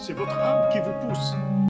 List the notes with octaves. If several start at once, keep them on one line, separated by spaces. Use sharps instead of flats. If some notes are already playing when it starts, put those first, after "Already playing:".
Already playing: G#3 C4
C#3 C#5
D#5
G#3 C#5
C#3
C#4
C#3
G3